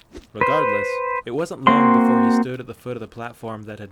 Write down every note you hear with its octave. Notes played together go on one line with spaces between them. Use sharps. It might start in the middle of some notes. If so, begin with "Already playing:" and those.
B4 C5
A#3 C4 F#4 C6